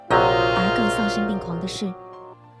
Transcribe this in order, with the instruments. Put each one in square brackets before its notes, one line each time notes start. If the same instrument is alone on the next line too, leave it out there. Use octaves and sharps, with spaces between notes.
[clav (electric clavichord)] A#1 C3 [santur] F#3 D#5 G5 [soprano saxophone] F4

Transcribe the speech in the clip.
而更丧心病狂的是。